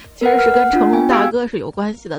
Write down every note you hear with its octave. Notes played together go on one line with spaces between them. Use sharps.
A#4 B4 F#5
F6
F#5
D4 F4
B3 G5 G#5
F#4 G4 F5 E6 G#6 D7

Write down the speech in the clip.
其实是跟成龙大哥是有关系的。